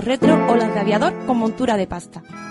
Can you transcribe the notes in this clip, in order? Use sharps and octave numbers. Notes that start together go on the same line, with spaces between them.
F3 A3 C#4